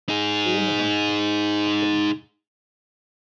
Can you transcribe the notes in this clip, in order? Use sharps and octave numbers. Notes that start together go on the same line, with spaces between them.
D#4 G#4